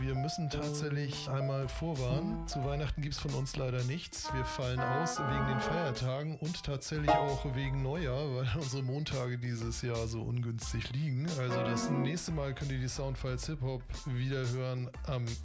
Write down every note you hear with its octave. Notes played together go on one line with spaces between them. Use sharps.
F5
D3
E5
E3
F5
D#4
B3 F4 B4
F3 G#3 A3 G#4 C#5 F#6
G#4
G#4 A#4 D#5 F5
F#3 A#3 B3 E4 C#5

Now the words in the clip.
wir müssen tatsächlich einmal vorwarnen. Zu Weihnachten gibt's von uns leider nichts. Wir fallen aus wegen den Feiertagen und tatsächlich auch wegen Neujahr, weil unsere Montage dieses Jahr so ungünstig liegen. Also das nächste Mal könnt ihr die Soundfiles Hip-Hop wieder hören am